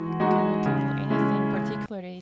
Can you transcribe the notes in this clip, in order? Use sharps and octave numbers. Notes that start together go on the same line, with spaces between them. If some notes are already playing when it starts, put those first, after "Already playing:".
Already playing: E3 G#3 D#4 F#4
G#3 D#4 F#4
C#3
G#3 C#4 E4
C#3